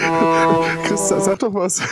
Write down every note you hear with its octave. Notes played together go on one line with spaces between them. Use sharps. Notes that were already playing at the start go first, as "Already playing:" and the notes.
Already playing: E3
E3
G3